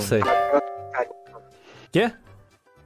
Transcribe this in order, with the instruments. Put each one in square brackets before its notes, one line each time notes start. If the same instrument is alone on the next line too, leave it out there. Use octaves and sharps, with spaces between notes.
[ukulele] G4 C#5 D5 F5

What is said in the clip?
sei. Quê?